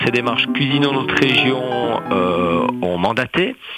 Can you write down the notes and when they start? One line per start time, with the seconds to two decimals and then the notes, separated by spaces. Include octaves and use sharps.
0.02 G3
0.24 C3
0.48 C3
0.70 D3
0.92 F#3
1.14 D3
1.31 F5
1.37 G#3 F#5
1.60 G#3
1.71 G5
1.83 E3
2.06 B2 G#5
2.28 B2
2.51 B2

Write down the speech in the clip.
Ces démarches Cuisinons notre région euh, ont mandaté